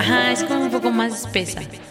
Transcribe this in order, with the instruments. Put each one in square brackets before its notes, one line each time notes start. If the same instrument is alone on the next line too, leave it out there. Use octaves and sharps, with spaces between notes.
[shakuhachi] E4
[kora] B2 G3 B3 D4 [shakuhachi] F4
[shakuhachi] F4
E4
E4
F4
F4
F4
F4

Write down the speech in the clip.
Ajá, es como un poco más espesa.